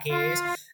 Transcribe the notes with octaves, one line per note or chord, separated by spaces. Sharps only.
F4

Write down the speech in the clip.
qué es.